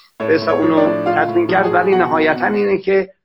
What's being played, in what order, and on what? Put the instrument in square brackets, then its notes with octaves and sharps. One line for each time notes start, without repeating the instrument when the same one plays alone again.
[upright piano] A2 C#5
A2
C#5
F3
D4 D5
A2
A2 F4 F5
A2
F3 F#5
G#4 G#5
F3
B2 F#4 F#5
B2
B2